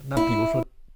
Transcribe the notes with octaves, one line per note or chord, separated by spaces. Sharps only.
E4